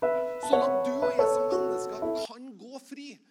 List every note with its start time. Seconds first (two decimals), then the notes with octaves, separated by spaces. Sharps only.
0.02 B4 E5
0.43 A5
0.53 C#5 F#5
1.02 B4 E5
1.19 A4 C#5
1.52 F#4
2.02 E4 A4